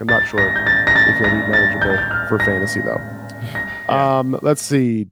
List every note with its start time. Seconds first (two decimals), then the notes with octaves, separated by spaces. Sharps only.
0.09 A6
0.38 A#6
0.56 G6
0.67 A6
0.87 A#6
0.96 A6
1.24 A#6
1.53 A6
1.82 G6
1.90 A6
1.98 G6
2.11 F6
2.40 A#6
3.55 A#6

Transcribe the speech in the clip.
I'm not sure if he'll be manageable for fantasy, though. Yeah. Um, let's see.